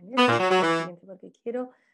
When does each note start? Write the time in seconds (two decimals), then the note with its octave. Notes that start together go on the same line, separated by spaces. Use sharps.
0.17 B3
0.28 A#2
0.39 F#3
0.50 F#3
0.61 E3